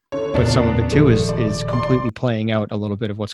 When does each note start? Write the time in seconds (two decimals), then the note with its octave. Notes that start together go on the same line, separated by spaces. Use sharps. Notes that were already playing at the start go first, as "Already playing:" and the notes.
0.12 D3 C#5
0.34 E2 A#2 C#3 B3 D4 A#4
0.91 D#1 A#1 D#2 F3 A3
1.29 D5
1.69 D5 C6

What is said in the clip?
but some of it too is is completely playing out a little bit of what's